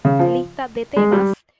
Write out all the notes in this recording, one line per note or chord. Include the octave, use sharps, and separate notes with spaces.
C#3
F3
G#3
G3